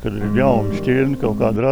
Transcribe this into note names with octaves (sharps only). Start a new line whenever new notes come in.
G#2
G3
D#3
C4
G#2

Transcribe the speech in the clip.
kad ir jauna šķirne kaut kāda